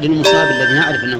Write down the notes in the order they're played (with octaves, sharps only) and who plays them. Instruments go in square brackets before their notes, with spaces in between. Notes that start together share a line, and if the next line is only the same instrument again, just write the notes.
[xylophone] G4 D5 A#5 [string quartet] G6 A6